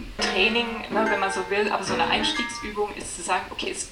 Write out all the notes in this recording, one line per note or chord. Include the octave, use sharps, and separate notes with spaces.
G#3 A4 A#4 C#5 F5 F#5
G3 A3 C#4 E4 G4
A#4 A5 F#6 G6 C7
D2 A#2 D4 B4 E6
D4 D#4 G#4 A5
A#5 D6 G#6 C7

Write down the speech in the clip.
Training, ne, wenn man so will, aber so eine Einstiegsübung ist zu sagen, okay, es